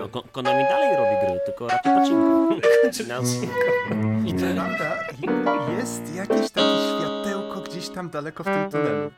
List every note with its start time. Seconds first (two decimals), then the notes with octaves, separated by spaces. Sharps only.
0.45 C#5 G#5
1.69 F#5
1.85 C#4 F#5
2.10 E4
2.63 A#4 D5
3.18 B2
3.50 B4
3.90 A2
4.26 F#2
4.63 E5
5.27 D3 F#3 A#3 B3
5.46 D4 A#4 D5 F5 B5 C#6
5.67 A#1
6.30 A3 C4 D4 E4
6.57 G#3 C#4 D#4
8.46 G3
8.74 D3